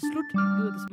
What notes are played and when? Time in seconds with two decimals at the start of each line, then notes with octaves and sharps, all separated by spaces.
0.03 D4 A6
0.34 G3 D6 F6